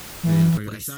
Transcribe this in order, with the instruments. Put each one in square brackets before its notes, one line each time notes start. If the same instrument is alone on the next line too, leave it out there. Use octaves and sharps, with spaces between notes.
[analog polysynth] E3